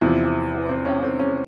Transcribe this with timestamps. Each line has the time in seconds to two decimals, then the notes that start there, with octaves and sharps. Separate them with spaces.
0.01 E2 C3 F3 E4
0.69 C4
0.85 C#4
1.03 C4
1.19 C#4